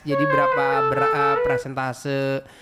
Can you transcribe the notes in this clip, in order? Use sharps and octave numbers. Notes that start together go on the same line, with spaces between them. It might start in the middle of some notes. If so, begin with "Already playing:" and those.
C#5
C5
B4
A4
A4
A4
B4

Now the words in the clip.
Jadi berapa ber- eh, presentase